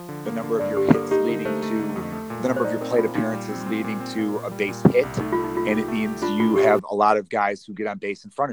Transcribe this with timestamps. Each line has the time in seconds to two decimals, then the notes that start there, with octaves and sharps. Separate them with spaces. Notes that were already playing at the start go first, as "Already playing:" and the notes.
Already playing: F3
0.09 D3
0.26 A#3
0.43 D3
0.59 G2 D5
0.77 D3 G4
0.94 A#3 A4
1.11 D#4 G4
1.28 D3 A#4
1.45 A3 C5
1.63 A3
1.79 D3
1.96 F2
2.13 A3
2.30 A#2
2.48 A#2
2.56 C5
2.64 D#4 D5
2.81 C4 A#4
2.98 A#2 F4
3.15 A#2 D#4
3.33 G3
3.49 C4
3.66 C4
3.84 A#2
4.00 C4
4.18 A#2
4.35 A#2
4.51 G3
4.68 A#2
4.86 G3
5.03 C2
5.21 A3 D#4
5.32 F4
5.38 A3
5.44 D#4
5.55 A3 F4
5.69 D#4 G4
5.88 A3
6.05 G4
6.22 D4 F4
6.39 A#2 F4
6.56 A#2 G4